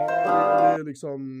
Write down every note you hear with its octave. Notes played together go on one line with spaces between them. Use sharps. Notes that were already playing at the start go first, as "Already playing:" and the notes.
Already playing: F4
C5
G3 B3 D4 F4
F4